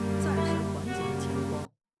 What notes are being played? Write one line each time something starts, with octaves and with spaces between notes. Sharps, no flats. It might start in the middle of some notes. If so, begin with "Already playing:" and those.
Already playing: F#2 D3 G3 A#3
E4
F#2 C#3 G3 A#3 F#4